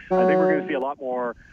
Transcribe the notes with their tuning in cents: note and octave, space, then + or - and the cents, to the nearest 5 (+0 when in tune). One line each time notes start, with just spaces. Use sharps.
F#3 +5